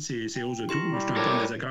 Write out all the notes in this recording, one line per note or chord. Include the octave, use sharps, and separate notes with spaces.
G5
E4 G4 C6
G3
A4 A#4 C#5 D6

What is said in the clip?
ses, ses, hausses de Moi, je suis un peu en désaccord